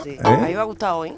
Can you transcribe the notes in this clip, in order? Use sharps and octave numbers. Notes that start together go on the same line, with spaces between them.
E4 A4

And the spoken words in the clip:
sí. ¿Eh? A mí me ha gustado, ¿eh?